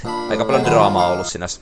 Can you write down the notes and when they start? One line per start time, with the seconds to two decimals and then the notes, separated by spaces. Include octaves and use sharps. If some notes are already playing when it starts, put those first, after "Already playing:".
0.05 A#2 D4 B5
0.29 A2
0.49 A2 F#3 G#3 G5
0.63 B1 D#3 F3 B4 C5 F#5
0.81 D#4 F4
0.97 D#4 F5 C#6 D6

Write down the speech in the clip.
aika paljon draamaa ollut siinä,